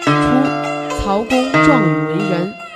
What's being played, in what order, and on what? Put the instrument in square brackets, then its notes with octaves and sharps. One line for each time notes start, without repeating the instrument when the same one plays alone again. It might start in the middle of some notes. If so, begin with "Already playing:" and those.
[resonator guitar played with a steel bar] D3
D#3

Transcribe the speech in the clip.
初，曹公壮语为人，